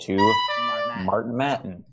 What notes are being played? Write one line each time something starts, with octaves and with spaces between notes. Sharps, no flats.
B5
D5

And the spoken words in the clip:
to Mark Martin Matton.